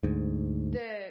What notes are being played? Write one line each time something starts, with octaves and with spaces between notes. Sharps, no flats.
D2 G#2